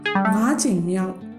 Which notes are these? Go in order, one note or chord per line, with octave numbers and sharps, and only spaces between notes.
G#4
G3
A3